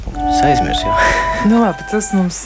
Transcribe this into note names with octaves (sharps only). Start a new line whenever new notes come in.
D4 F#5
E5 B5
G5